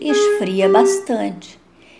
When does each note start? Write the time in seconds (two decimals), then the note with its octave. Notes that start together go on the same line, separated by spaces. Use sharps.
0.08 G#4
0.60 G4